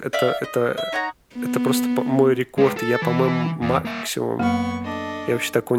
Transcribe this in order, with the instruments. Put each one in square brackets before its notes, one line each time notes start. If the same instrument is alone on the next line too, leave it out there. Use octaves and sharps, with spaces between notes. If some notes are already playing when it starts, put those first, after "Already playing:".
[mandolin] D5 E5 F5
D#5
E5
D#4 C#5 F#5 A#5
[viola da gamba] B3
[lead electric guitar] G#3 B4
A4
E3
E3
E2
A#3 E5
[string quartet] F#2 B3 C#6 [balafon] A#3
[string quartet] D4 A4 D#5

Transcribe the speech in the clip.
это,— это, это просто мой рекорд. Я, по-моему, максимум... Я вообще такого